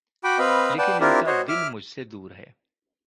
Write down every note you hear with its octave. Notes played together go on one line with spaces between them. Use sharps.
F#4 G5 B5 D6
C4 B4 D#5 F5 B5
B4 D5 F#5 G5 A5
C4 D4 E4 F4 G4 A#4
F#4 C5 C#5 D#5
E5 D6 F6